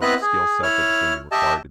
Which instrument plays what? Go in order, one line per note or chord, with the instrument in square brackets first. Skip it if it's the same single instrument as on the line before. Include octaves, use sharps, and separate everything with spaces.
[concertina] B3 C4 E4 B4 D#5 F#6
G#4
E4 C#5 F6
G4 D#5 E5 A5